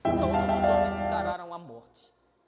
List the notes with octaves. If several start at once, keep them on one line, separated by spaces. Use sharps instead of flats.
E2 E3 G3 E5 G5
F5 A5
E5 G5
D5 F5